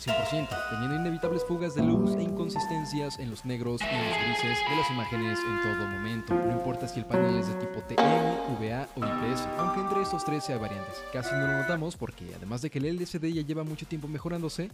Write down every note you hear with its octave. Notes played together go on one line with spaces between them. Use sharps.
A#4 E5 F5 C6
C5
D#5 F#5
B4
A#1
G3
A5
G#3 E5
F3 A4
G#4
G#4
F4 B5
F4
F3
F#3
A#3 C#4
B2 D#4 G4 D#5 E6
D6
C#5 D5
E4 F4 F#5 B6